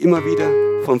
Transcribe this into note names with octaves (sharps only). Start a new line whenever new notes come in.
G#2
G#4